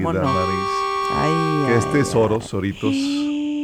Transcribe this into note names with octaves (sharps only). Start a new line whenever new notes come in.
G4 C#6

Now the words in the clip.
Maris, que este Soros, Soritos,